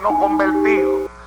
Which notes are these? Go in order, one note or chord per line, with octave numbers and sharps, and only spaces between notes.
D#4 G#5
D#4
G4
C5